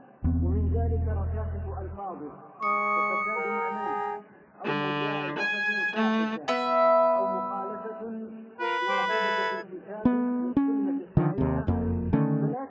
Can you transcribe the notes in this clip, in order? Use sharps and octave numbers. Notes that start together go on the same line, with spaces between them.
E1 E2 B3 C4
G#3 C#6 D#6 C#7
A#4 G5 A#5
G#4
D3
G#5
A3
B3 B4 E5
F4 A#4 B4
C5 G5 D6
A4 E5 G#6
B3
C#4
D3 D#3 F3
D#2 C3
F#1 F2 A#3
D3 D#3 A3 C#4